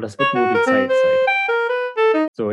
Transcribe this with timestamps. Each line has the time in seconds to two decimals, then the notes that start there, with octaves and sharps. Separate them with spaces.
0.20 C#5
0.35 F#4
0.54 A#4
0.66 C4
0.89 C5
1.27 G5
1.48 A#4
1.69 B4
1.97 A4
2.14 D#4